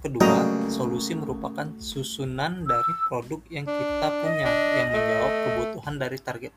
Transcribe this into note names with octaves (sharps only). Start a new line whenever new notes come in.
C#3 F#3 G3 A3 A#3 D#5 G5 A#5
E6
D4
D#5
D4
A3